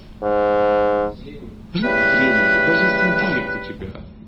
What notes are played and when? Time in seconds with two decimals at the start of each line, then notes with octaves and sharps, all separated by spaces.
0.23 G#2
1.83 C#3 G3 A3 E4 B4